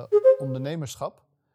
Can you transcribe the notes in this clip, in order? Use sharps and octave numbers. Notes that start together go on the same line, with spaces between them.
G#4
C5